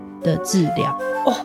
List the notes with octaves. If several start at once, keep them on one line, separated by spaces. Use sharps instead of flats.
C#5
F#4
A4
F5
C#6
C5
A5
F#5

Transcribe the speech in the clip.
的治疗哦。